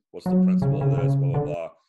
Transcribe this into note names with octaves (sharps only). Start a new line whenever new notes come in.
F#3
C#3
D3
C#3
C#3
D3